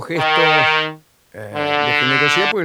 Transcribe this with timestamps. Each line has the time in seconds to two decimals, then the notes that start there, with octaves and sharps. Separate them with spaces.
0.17 D#3
1.54 D3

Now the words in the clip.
gestos eh, de generosidad porque